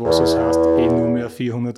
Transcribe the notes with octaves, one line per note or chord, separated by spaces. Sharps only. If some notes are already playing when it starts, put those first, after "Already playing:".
E2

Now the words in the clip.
was es heißt, eh nur mehr 400